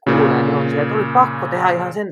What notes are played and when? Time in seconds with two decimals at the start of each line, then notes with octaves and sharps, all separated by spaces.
0.06 A#2 C#3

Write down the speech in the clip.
kuulee, niin on sillä, että oli pakko tehdä ihan sen